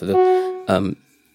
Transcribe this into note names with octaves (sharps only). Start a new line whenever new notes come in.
F#4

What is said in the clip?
The, um,